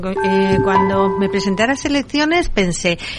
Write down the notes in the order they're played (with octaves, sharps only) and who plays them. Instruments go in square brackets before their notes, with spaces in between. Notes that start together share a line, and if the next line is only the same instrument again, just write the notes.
[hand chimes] G4 A5 G6
[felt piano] B5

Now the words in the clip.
eh, cuando me presenté a las elecciones pensé,